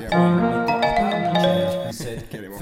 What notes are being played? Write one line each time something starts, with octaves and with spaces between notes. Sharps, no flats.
F3 D#5 G#5
A#3
F5 A#5
D#5 G#5
G#3 F5
D#5
F3 F5
D#5 G#5
C#5